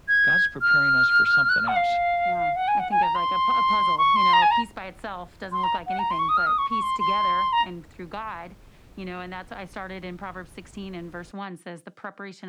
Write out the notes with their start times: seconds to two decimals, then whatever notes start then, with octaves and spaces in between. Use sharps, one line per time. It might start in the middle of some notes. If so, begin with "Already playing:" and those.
0.08 G#6
0.61 F6
1.49 F#6
1.58 F6
1.68 F#5
1.76 F5
2.56 F#5
2.68 G#5
2.79 F#5
2.91 G#5
3.03 A#5
3.15 C6
3.98 C#6
4.16 C6
4.33 A#5
4.42 G#5
4.51 A#5
5.52 C6
5.63 A#5
5.87 F#5
5.99 A#5
6.10 C6
6.19 C#6
6.29 D#6
6.37 F6
6.46 D#6
6.58 C#6
6.70 C#6
6.82 C6
7.00 C6
7.53 A#5